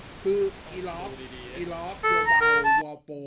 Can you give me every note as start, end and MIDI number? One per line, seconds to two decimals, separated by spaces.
2.04 2.21 69
2.27 2.40 82
2.41 2.58 70
2.65 2.78 81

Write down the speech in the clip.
คือต้องอีล็อฟดูดีๆนะอีล็อฟโยเบาวอลโป